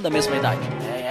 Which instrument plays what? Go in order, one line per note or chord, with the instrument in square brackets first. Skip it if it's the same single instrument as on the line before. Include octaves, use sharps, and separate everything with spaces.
[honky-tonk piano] E2 B5 A6 [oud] B3 G#4 D#5
[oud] F#3 C4 C#4 [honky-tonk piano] A3 C#7
[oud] B2 C5
[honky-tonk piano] C#2 D3 D#3
[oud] F3 [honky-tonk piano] G4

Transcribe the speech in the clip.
da mesma idade. Né?